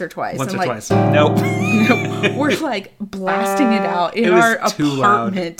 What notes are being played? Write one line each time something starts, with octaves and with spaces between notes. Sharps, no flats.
A2 D3 F3 G3 D#4 G4
G3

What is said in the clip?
or twice. once and or like, twice. Nope. no, we're like blasting it out in it was our too apartment.